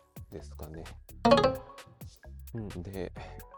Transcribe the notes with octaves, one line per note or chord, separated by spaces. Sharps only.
A#3
C#4
G#4
C4